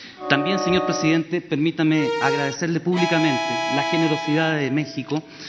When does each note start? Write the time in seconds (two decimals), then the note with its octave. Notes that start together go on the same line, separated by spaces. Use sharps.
0.20 D4 D#4 F#4 C#5 D#5
1.86 A#4
2.92 E4 G#5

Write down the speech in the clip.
También, señor presidente, permítame agradecerle públicamente la generosidad de México,